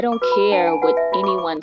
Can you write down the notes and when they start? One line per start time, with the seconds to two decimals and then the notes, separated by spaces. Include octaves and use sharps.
0.12 D6
0.22 F#4 B4
0.32 B5
0.52 D4 A5
0.60 F#5
0.67 G#5
0.82 F#4 B4 F#5
0.97 E5
1.12 F#4 B5
1.24 D6
1.28 C#6
1.38 D6